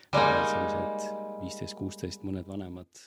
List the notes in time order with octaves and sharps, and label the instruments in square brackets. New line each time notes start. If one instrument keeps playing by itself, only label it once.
[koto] G3 G#3 A#3 D#4